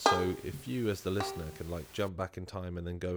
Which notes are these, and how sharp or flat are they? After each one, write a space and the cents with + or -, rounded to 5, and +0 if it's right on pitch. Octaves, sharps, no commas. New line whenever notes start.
G4 +45
G4 -10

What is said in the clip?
So if you, as the listener, can like jump back in time and then go